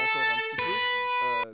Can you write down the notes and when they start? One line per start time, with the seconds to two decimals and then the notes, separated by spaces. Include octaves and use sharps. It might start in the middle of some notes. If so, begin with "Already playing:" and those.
Already playing: A4
0.59 B4